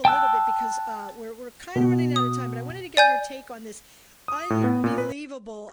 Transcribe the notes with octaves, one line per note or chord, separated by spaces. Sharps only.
G5 A5 E6 F#6
B2
D#6
D5 G#5 G6
D#6
A2
B3
A#2
B4